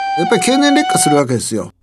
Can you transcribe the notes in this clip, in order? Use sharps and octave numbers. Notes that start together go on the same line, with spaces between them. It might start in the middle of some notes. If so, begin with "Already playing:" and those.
Already playing: G5
F#5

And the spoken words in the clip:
やっぱり経年劣化するわけですよ。